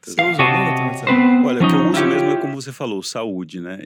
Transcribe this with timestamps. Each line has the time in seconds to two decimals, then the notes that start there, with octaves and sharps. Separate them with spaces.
0.19 F5
0.39 C3 F#4 G4 C#5 D#5 A5
1.07 B3 C4 B4 C5
1.60 F3 F#3 C#4 D#4
1.94 E4 F4 G4 C#5